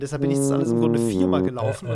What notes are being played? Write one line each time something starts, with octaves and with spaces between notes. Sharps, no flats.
C#3
A#2
F#2